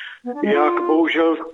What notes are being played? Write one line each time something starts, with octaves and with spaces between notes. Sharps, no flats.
B3
D4
G#3
F4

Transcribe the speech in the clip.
jak bohužel